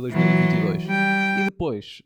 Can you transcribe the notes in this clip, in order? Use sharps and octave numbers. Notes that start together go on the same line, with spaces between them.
E3 F#3
G3 G5